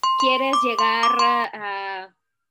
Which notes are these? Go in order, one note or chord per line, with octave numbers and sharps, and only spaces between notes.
C6
C6
D6
C6
D6
C6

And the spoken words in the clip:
¿Quieres llegar a...